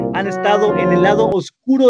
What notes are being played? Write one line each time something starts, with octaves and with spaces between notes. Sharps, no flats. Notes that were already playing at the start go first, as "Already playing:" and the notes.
Already playing: C2 A#2
F#3 F#4
D#2 C#3 F3 F#3 F4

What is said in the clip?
han estado en el lado oscuro